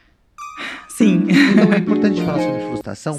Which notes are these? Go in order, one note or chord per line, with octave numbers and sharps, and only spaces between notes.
D6 D#6
G3 A3 B3 D4 E4
F3 G3 G#3 F4 F#4
A3 D4 F#4 G#4
F3 A#4 D#5 F5 F#5 D7
D#4 G#4 C5 G#5 C#7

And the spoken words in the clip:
Sim. Então é importante falar sobre frustração.